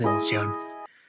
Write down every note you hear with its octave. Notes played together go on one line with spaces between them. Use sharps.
E4 G#4 D#5